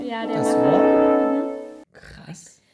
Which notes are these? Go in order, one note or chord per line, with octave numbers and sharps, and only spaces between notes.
B3 C#4 D#4 A4